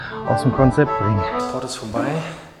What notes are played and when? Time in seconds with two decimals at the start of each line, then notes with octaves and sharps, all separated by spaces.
0.10 A3
0.25 D4 G4
0.40 A3
0.55 D4 G4
0.70 E4
0.85 A4 C#5 E5
1.00 E4
1.16 A4 C#5 E5
1.31 B3